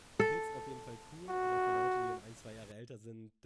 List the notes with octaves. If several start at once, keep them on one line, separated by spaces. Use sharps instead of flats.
A4
F#4